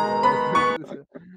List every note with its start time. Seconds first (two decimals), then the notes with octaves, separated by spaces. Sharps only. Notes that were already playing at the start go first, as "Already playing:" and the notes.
Already playing: D#3 G#3 A#5
0.23 B3 B5
0.55 B3 C#6